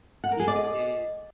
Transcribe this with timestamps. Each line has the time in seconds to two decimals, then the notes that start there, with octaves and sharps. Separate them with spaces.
0.24 F#5
0.32 A#4
0.40 G#4
0.48 D5
0.56 D#5